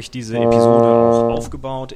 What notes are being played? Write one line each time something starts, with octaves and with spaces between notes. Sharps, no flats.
A#2